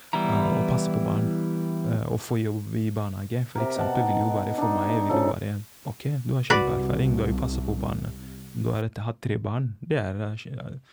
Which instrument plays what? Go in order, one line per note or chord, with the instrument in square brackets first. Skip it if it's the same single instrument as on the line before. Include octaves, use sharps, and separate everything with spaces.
[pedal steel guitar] E3 G3 B3 E4 A#5
[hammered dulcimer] C3 G4 A#4
B2 F#5 A5
D#4 D6
D4 D#4
G5
C#3 F3 A4
[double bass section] C2 [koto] F#4 B4 D5